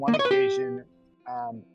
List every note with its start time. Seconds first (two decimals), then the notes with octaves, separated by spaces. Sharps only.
0.08 A#3
0.14 D#5
0.19 C#5
0.25 B4
0.31 G4